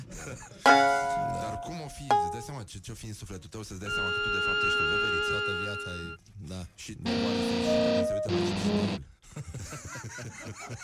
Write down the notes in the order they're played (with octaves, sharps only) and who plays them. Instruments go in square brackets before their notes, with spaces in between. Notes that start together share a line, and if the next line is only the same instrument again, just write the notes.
[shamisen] C#3 C#4 [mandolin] F5 F#5 B5
[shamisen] G#4
[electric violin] G#4 F6
[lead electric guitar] A#3 C4
[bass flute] D#5
[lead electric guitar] G2 F3 [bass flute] F4
[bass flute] G#3